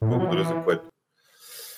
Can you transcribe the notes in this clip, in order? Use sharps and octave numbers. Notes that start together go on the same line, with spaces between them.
A2
B2
F#3
E3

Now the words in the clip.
Благодаря за което.